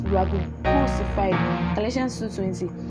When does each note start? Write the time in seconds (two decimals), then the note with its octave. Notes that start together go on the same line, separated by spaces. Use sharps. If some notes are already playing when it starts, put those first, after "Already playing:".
0.06 D#2
0.65 B1 F#3 D#5 G5
1.32 E2 A#2 F3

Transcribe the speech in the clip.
You have been crucified. Galatians 2:20.